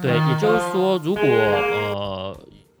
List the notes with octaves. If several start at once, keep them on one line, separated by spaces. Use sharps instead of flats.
D#3
F3
G#3
G#3
A#3